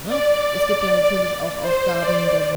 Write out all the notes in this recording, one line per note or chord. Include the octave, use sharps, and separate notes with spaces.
D5
C5
D5